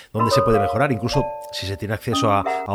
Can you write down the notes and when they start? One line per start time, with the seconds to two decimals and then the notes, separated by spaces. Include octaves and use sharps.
0.19 D4 F#4 A#4 D#5 B5 C6
0.31 A4 C#5
0.52 G#4 A#4 F5
1.12 D5 A5
2.12 C#4 D#5 D#6
2.44 G4 G#4 A#4 E5 F#5 A#5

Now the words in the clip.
dónde se puede mejorar. Incluso si se tiene acceso a, a